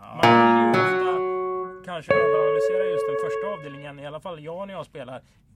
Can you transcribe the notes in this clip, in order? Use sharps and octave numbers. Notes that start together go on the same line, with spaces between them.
A#2
F#3
A4 C#5